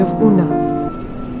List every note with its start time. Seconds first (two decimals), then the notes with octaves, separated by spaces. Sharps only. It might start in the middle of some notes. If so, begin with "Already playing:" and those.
Already playing: D#3 F3 A#3
0.20 D3
0.50 F4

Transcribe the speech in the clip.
of Una.